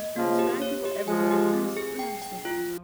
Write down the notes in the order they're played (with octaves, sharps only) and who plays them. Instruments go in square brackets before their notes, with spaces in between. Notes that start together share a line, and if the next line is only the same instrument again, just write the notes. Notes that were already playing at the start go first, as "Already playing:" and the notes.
Already playing: [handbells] D#5
[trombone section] C#3 F3 [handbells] A#3
[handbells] G4
C#5
G4
[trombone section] F3 G#3 [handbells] G#5
[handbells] G4
C4
G#4
G5
G5
F4